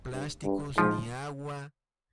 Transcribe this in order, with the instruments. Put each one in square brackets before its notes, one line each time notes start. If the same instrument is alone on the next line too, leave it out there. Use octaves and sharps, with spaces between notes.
[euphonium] G2
G2
[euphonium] G#2 [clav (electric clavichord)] F3